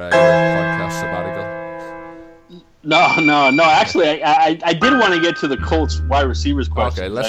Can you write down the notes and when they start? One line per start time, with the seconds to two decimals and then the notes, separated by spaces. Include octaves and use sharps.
0.11 E3 C5 E5 G#5 G6 G#6
2.92 D7
4.82 D#6 G6
5.58 D#2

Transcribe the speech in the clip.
uh, your podcast sabbatical? No, no, no. Actually, I, I, I did want to get to the Colts wide receivers question. Okay, let's